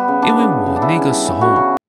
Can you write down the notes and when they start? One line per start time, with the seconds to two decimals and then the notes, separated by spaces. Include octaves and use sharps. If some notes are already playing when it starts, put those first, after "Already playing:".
Already playing: G3 B3
0.08 C#3
0.22 E3 D4
0.38 C#3
0.52 G3
0.66 C#3
0.76 D4
0.82 E3 E4
0.97 C#3
1.11 G3
1.26 C#3
1.41 E3 F#4
1.56 C#3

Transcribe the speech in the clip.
因为我那个时候